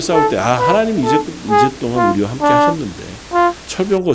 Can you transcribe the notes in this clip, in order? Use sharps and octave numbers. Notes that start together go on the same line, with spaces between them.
A4
B4
A4
G#4
F4
D4
F4